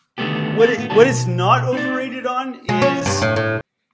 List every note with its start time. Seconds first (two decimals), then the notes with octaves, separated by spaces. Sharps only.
0.18 D3 D#3 G#3 A3 B3 G4
0.60 C4 A4 F5
0.78 A2 B3
0.90 B1 D#3 B3 F#4 A5
1.10 B2
1.73 C4 D#4 D5
2.69 G#3
2.82 C#4
3.06 G2
3.22 A2
3.36 A2